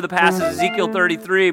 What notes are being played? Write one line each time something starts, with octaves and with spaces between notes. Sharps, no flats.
F#3
F2 E5
A3 F5
A3
A3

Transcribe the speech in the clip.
the passage Ezekiel 33,